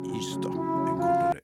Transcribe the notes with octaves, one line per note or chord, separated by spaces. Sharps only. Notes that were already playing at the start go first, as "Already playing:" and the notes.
Already playing: C#3 F#3
F2
C#3 F#3
F2 E4
C#3 F#3
F2 F4